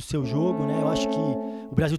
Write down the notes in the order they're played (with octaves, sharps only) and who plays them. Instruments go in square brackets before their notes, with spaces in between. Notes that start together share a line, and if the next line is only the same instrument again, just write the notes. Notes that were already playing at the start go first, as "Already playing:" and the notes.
[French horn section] A3 C4 C#4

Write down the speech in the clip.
seu jogo, né? Eu acho que o Brasil